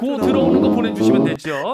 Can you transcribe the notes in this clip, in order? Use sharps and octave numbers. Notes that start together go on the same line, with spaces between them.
F#2
G#2
E2
F#2
G#2
A2
C3
C#3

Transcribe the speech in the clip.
고 들어. 들어오는 거 보내주시면 되죠.